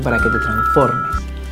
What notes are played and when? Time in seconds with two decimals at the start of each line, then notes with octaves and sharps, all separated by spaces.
0.11 F6
0.23 E6
0.34 G#6
0.46 E6
0.58 E6